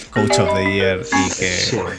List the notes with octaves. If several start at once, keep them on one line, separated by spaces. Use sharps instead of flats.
B3 G4
G4 D5 E5 G#5
D#5 B5
D4
A#4
A#3 C4 C#4 G#5 C#6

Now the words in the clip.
Coach of the Year y que, Sí.